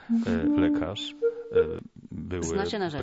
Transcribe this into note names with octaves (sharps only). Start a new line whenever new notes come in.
A#3
A#3
D4
A#4
A#4